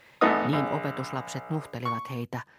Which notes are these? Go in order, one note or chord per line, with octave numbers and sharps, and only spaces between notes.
G#1 E2 A3 B3 D#4 D#6
A#1
C#6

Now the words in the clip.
Niin opetuslapset nuhtelivat heitä,